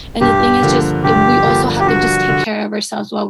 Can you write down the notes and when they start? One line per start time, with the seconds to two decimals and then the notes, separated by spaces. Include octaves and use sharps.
0.21 G2 G4
0.62 D3 F3 A#3
1.04 G2 G4
1.46 D3 F3 A#3
1.80 G4
1.87 G2 F#4
2.29 D3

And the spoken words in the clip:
And the thing is just, we also have to just take care of ourselves while